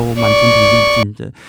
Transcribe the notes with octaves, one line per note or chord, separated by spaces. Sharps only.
D5 C#6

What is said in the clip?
都蛮精疲力尽的。